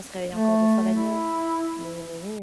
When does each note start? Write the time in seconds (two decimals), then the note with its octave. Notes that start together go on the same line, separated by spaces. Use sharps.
0.34 A3
0.91 E4